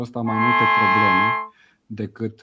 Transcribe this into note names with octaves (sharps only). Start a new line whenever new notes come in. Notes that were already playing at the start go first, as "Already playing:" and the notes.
A3 G#5 C6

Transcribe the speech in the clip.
ăsta mai multe probleme decât